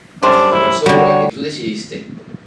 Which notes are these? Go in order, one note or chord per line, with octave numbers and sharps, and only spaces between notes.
F#2 G3 D4 C5
E4
D3 G3 F#4 C#5